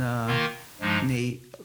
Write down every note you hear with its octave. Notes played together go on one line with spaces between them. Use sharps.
D#3 A#3 F4 A#4
G2 F3 G#3 D#4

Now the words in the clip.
eh, nee,